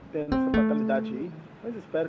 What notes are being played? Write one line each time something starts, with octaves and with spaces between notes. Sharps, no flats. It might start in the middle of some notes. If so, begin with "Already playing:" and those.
Already playing: C#4
C4
A3
D#3